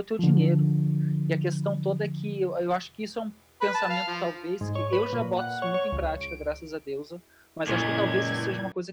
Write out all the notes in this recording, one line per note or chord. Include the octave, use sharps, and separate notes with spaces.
D3 F3
B4
A5
F5
F3
G#2
C#5
B4
A#2
F#5
C#5
C#5
C#2
D7
C#2 F#2 A#2 E4 G#6